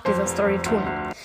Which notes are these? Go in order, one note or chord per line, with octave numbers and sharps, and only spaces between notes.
F2 C5
F1
F2
D2
D2